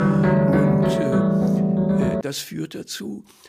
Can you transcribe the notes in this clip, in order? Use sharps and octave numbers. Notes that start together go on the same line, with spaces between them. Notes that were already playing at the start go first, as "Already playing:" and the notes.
Already playing: D3 E3 F#3 G3
F#3 A3
C#4
G3 B3
F#3 A3
E3 G3
G3 B3
F#3
G3
F#3 A3